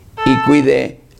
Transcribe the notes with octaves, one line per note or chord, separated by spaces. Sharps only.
A4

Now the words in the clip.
y cuide